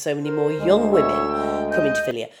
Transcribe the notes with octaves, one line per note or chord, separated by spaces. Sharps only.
A#4 C5
D2 G#3
C#5 E5 E6
G#3 G5
D#5 G6